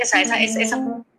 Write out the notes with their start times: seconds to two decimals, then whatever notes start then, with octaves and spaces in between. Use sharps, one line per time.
0.14 D4
0.25 A#3
0.35 A3
0.46 A3
0.57 A3
0.72 C4
0.86 A#3